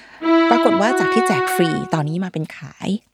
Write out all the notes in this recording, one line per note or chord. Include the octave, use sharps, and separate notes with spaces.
E4
F#4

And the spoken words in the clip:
ปรากฏว่าจากที่แจกฟรีตอนนี้มาเป็นขาย